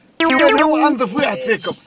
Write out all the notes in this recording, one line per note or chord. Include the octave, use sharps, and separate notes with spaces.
E4
C4
E4
A4
D#4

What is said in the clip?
كان هو أنظف واحد فيكم.